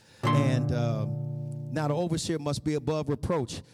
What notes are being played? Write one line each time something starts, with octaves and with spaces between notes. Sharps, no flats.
A#2 D3 C6